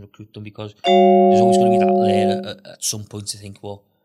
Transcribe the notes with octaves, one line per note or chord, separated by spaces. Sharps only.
G3 F#4 C#5 F5